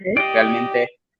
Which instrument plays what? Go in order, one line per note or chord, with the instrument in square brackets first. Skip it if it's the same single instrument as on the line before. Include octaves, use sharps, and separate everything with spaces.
[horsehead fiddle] G4 [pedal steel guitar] D5 D#5